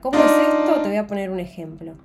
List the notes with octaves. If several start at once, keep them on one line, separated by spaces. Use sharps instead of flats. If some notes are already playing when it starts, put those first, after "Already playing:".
D4 D#4 F4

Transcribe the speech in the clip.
¿Cómo es esto? Te voy a poner un ejemplo.